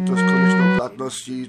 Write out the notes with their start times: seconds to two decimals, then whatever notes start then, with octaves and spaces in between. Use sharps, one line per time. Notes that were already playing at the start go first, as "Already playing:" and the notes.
Already playing: F#3
0.16 A#4
0.60 B4